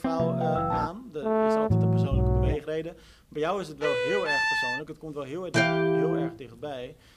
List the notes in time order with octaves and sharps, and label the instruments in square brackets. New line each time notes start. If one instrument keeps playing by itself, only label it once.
[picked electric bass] C4
[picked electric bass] C3 F3 A#3 [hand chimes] E5
[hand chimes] B4 F5 G5
[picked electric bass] F#1 E3 [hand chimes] E6
[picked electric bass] D#1 A#1 D#2 [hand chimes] A5
[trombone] A3
[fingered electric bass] A2 E3 [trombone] F#3
[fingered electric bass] B1 G#2 [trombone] F#3
[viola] B4
A5
[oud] E3 G4 F5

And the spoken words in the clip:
verhaal eh, aan. Er is altijd een persoonlijke beweegreden. Bij jou is het wel heel erg persoonlijk. Het komt wel heel erg, heel erg dichtbij.